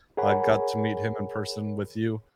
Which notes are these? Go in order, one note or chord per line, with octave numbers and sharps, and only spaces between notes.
G#4 A#4 C#5 F#5 G#5 B5